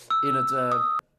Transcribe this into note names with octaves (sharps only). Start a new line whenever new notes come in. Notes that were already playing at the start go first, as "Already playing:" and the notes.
E6
D#6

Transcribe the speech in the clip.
in het...